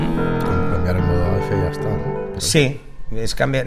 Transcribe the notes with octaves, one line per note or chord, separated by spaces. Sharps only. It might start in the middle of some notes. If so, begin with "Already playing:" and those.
Already playing: E2
E1
E1
E1
D3
G3 A4
B4
A4
D3 G4
D2 G4
A4
B4
G3 A4
B4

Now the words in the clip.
Como cambiar el modo AF y ya está, ¿no? Pero- Sí, es cambiar.